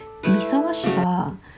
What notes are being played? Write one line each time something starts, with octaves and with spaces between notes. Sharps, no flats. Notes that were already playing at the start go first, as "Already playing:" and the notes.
Already playing: A4
A3 E4 B4
C#3 F#3 A3